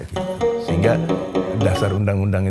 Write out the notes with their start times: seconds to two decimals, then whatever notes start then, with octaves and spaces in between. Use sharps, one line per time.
0.16 F#3
0.41 A#3
0.69 E2
0.84 B1
1.09 F#2
1.35 F#2
1.61 C#3
1.75 F#4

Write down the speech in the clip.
gitu. Sehingga dasar undang-undang